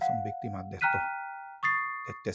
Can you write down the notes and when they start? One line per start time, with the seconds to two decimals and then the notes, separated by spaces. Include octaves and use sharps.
0.01 F5 F#5
0.81 G5 A#5 F6 F#6 B6 D#7
1.63 C#6 D#6 A6 C7